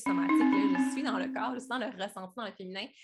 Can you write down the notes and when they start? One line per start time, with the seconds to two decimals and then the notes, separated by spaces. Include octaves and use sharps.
0.06 C#4
0.29 D#4
0.41 C4
0.52 C#4
0.75 C4